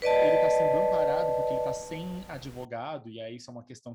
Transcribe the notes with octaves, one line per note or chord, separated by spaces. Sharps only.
B4 D5 D#5 A5